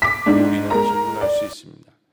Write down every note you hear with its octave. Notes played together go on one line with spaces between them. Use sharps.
D6 B6
G#2 D4
G#3 A#4 A#5
D5